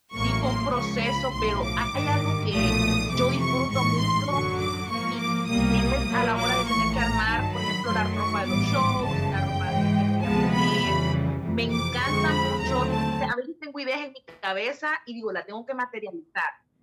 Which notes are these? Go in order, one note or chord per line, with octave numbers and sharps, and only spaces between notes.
A1 A2 F#3 A#3 C#6
C6
C#2 C#3 F3 C#6
B5
B1 A2 F3 C6
D6
G#1 G2 D#3
B1 A#2 F3 A3 D#6
F2 C3 E3 D6
C#6
A1 G#2 E3 C#6
C6
F#2 D3 F#3 C#6
D6
G#2 F3 A#3 C#6
D6
C2 B2 G3 A#3 D#6
A#1 A#2 F#3 A#3
D6
A#1 A2 E3 C#6
A#5
G2 D#3 F#3 A5
B5
F#2 D#3 F#3 A3 C6
C#6
A1 G#2 E3 G3 B3 D6
G1 F#2 C#3 E3 G#3 A5
G5
G#2 E3 G#3
D2 C3 F3 G#3 B3 A5
B5
F2 C#3 E3 G3
F2 C3 E3
D6
F2 D3 F3 G#3 C4 C#6
B5
D#2 D3 F#3 A3 C4 A#5
A5